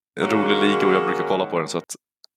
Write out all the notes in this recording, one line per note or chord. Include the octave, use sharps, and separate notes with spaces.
D#3 G#3 A#3 C#4 F#4